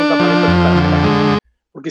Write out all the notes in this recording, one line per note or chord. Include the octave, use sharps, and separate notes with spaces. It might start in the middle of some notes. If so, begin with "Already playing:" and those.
Already playing: D4
F3
F2
D3
G#3